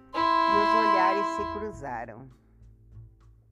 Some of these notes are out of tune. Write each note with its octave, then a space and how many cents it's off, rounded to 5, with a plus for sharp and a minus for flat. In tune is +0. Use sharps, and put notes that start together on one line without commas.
E4 +0 C6 +0